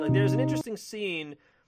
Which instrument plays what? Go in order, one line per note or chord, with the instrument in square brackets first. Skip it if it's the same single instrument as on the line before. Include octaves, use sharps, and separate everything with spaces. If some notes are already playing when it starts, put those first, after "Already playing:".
Already playing: [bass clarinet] D#4
[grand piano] C3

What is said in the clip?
Like, there's an interesting scene